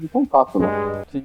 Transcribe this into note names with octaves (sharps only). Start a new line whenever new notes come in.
G2 G#3